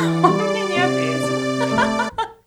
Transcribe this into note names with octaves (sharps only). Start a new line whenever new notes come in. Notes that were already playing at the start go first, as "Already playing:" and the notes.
Already playing: E3 D5
G3
C3
C3
A3 D5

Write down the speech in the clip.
он мне не ответил.